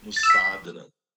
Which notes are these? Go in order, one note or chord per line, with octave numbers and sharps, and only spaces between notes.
A6
E6
B6